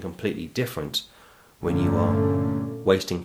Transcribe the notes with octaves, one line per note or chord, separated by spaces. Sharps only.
G1 A#2 D3 A3 A#3 C#4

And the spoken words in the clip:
completely different when you are wasting